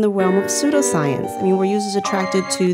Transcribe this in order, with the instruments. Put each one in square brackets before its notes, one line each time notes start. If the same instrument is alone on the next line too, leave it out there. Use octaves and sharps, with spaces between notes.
[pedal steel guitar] A#3 D4 [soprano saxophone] F#4 [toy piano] G4
[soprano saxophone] B3 [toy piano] G4
[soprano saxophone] G5
[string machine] C#4 C7 [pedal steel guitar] D#5 C6 D6 [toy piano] G#5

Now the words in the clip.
the realm of pseudoscience. I mean, were users attracted to